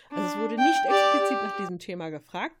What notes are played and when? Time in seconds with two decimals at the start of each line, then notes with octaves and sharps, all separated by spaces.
0.12 D4
0.59 G5
0.89 G4 D5
1.20 G4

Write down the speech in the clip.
Also es wurde nicht explizit nach diesem Thema gefragt.